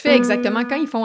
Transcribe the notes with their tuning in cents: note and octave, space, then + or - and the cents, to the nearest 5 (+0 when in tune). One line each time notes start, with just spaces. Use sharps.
B3 -25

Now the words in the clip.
fais exactement quand ils font